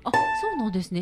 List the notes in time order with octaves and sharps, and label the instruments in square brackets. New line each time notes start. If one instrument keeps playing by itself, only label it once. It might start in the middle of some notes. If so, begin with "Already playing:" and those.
[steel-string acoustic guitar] A5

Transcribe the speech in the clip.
あそうなんですね。